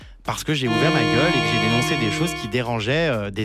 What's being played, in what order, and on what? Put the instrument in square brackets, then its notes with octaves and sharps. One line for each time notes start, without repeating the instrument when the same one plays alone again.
[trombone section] D#3 [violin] F4 C#6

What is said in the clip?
parce que j'ai ouvert ma gueule et que j'ai dénoncé des choses qui dérangeaient des